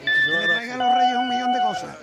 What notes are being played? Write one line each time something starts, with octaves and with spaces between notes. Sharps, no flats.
A6
F#5